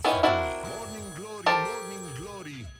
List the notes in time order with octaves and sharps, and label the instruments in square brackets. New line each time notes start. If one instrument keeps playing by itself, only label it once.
[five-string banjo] D#3 E3 B3 C#4 E4
C4 D4 E4 F#4 A#4
G4 A4 A#4 C5 A5